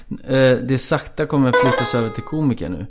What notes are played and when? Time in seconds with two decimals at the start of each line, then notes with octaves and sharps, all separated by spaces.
1.53 B4
1.59 B3
1.66 A3
1.72 C5
1.78 G#4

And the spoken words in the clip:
eh, det sakta kommer flyttas över till komiker nu.